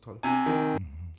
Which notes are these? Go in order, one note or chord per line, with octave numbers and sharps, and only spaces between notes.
C3 G#5
D#3